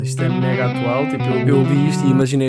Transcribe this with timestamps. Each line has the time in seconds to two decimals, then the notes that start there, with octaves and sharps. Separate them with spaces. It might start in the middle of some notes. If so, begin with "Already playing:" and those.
Already playing: C3
0.19 E3
0.30 F#3
0.42 F#3
0.52 G3
0.64 B3
0.74 C4
1.20 B2 B3
1.31 B2 A3
1.42 C3
1.53 F#3
1.65 E3
1.76 F#3
1.86 D3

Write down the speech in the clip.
Isto é mega atual. Tipo, eu, eu li isto e imaginei